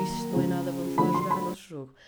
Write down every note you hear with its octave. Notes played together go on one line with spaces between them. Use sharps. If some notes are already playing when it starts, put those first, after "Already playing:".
Already playing: D#3 F#3 A#3 A#5
C#3 F3 G#3
D3 F3 A3 B5
C6
B5